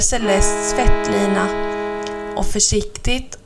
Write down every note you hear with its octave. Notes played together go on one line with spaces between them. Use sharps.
G#3 E4